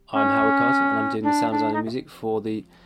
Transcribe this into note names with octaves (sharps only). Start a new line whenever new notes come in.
C#4
D4
D4
D#4